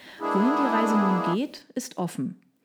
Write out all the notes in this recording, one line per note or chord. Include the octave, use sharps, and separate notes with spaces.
G#3 A#3 B3 D4 E4 G#4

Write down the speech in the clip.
Wohin die Reise nun geht, ist offen.